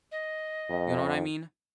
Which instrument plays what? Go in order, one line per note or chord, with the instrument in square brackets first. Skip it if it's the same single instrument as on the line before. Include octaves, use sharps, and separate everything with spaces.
[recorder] D#5
[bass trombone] F2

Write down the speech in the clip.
you know what I mean?